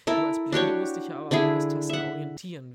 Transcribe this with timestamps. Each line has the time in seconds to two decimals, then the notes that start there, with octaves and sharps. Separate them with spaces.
0.07 E4 A4 A#4
0.52 D4 F#4 G4 C#5
1.31 D3 D4 E4 G#4
1.89 E5 F#5